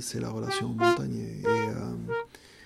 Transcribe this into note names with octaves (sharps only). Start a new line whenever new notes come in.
G4
F4
A#4
A#4